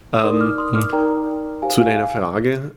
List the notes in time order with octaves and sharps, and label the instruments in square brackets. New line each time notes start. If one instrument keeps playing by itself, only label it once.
[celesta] D#4 A#4 D5 C6 D#6
D#6
D6 F6
C6 D#6
D6 F6
D#4 A#4 D5 G5 A#5
G4 C5 F5 G#5
F5 G#5
F5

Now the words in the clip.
Ähm, Hm. Zu deiner Frage.